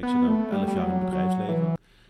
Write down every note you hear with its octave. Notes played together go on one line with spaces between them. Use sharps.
B3
A3
G3
G3
F#3
F#3
E3